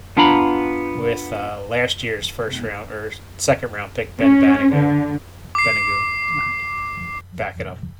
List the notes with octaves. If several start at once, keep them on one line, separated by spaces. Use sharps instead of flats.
B3 D4 F4 A#5 B5
C#4
D3
D6 C7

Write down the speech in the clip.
with uh, last year's first round or second round pick Ben Banago, Benagu. Back it up,